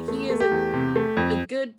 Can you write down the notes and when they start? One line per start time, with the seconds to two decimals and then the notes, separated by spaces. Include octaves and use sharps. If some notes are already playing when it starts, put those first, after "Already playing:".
Already playing: E2
0.08 A3
0.30 A3
0.40 G4
0.51 E2
0.74 C3
0.96 A3
1.17 F2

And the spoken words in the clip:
he is a a good